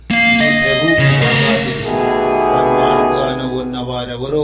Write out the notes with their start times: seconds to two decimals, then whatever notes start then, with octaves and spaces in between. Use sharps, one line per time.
0.11 A#3 F5
0.41 D#5
0.98 C#3
1.22 A3 A#4
1.84 B2 D#3 A3 B3 G4 G#4